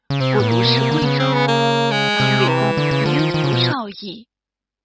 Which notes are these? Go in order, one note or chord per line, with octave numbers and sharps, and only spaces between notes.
C#3
C3 C4
B3
A2
A#2 A#3
B2
C3
D3
D3
C#3 B3
C4
B3
A#3
G#3
C3
E3
D3
C#3
D3 F3
D#3
D#3
C#3
B2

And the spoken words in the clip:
不足是贵人。当为公别求少义。”